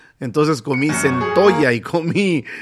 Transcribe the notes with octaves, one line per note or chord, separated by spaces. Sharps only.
C#7
F#2
C#6
G#4
A#3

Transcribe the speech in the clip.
Entonces comí centolla y comí